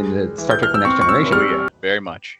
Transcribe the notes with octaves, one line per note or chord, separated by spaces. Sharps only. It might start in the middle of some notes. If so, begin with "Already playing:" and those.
Already playing: G3 G#3
E3
G6
F6
E6
C4 C#6
C#6
E6
G3 F6